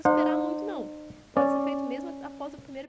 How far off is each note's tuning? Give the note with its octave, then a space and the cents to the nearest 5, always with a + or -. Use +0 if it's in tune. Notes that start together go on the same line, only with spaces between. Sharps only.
D#4 -45 C5 +0 F#5 -40
C#4 -5 D5 +0